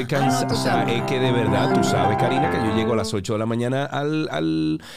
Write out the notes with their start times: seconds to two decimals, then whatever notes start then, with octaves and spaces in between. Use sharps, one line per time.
0.21 G5
0.27 C3 F5
0.50 C2
0.75 G3 G5
0.98 C2
1.23 C3
1.47 C2
1.70 G3 F5
1.87 F5
1.95 C2
2.03 G5
2.18 F3 G5
2.28 F5
2.36 G5
2.43 F2
2.66 A3